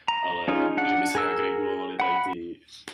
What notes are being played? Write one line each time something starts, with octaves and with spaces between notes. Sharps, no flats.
A#5
C#4 D#4 F4 G#4
D4 F#5
G#4 A#4 E6
F#5 B5